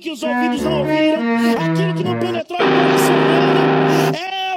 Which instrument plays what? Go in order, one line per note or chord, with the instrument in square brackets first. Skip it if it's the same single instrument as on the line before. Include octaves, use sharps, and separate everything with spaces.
[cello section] B3
D2
D#4
A#3
E3
A#2
[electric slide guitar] D#3 C4 C#4 F#4 G4 A#4